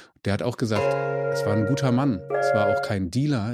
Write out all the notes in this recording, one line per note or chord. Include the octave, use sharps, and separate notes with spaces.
C#3 G#4 A#4 C5 B5
G#4 C#5 D5 F5